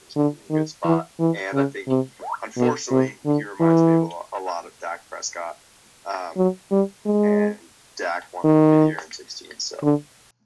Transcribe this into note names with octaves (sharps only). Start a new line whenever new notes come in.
D3
D#3
E3
E3
C#3
C3
B2
C3
D3
E3
F#3
G3
G#3
D#3
D3